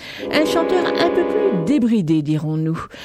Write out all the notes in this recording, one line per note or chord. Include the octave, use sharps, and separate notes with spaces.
G2 G#3 C#4 F4 B4 C5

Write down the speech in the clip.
un chanteur un peu plus débridé, dirons-nous.